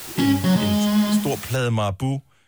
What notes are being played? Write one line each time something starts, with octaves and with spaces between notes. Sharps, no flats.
C#4
F#3
G#3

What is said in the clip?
en, en stor plade marabu,